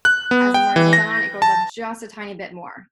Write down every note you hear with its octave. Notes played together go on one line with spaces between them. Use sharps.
F#6
B3
G5
E3
A#6
A5